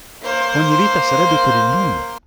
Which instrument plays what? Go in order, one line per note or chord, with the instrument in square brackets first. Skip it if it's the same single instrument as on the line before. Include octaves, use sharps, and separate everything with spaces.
[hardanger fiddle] A#3 C5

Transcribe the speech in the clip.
Ogni vita sarebbe per il nulla.